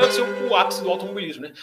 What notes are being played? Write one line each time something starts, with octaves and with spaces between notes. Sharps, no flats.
G3 B4 C5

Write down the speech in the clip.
ela ser o, ápice do automobilismo. Né?